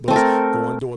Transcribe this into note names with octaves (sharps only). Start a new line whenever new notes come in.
A3 C4 A4 A#4